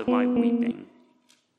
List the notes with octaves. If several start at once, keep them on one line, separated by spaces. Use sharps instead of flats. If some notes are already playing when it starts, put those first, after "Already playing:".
B3
A#3